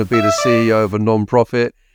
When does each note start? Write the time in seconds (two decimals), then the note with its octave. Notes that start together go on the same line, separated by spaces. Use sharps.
0.13 E5
0.38 D5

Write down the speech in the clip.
to be the CEO of a non-profit.